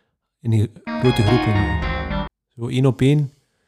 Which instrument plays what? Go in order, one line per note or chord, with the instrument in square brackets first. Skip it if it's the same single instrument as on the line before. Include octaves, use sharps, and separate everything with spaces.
[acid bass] A#3 [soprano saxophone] D#4
[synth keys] A1 F#6 C7 [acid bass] B2 [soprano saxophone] G#5
[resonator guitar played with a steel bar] D#4 F4 F#4
[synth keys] D2 E3 G#3 [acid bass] G#2 [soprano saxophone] A#5
[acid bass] G#1 [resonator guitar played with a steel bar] F#3 [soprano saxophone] C4
[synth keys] D#3 [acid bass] G3 [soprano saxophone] D4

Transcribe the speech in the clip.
in, grote groepen. Zo, zo één op één,